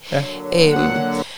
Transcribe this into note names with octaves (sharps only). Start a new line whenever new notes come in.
D3 F#3 A#3
F#5